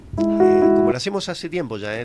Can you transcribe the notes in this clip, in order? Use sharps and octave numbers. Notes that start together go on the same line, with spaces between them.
G#3 E4
F#4
G#3 E4